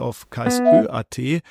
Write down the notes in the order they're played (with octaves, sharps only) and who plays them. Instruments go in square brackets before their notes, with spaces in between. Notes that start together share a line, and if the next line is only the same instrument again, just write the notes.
[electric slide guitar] B3
[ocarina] E5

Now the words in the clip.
auf ksö.at